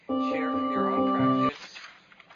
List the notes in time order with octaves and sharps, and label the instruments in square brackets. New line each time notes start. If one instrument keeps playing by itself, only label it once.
[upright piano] C4 [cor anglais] D5
[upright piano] C4 [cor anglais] D5
[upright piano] C4 [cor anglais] D5
[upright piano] G3
C4
C3